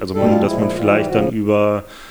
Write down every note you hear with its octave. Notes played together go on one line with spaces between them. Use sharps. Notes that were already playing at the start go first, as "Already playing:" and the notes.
B2 G3 A4
F4
A#2 F3 G#3 E4
E4
G#2 E3 G3 F4
C#3 F3 F#4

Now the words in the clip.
Also man, mhm. dass man vielleicht dann über